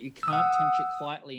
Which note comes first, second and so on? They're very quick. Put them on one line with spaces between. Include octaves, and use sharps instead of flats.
E6 D#6 F#5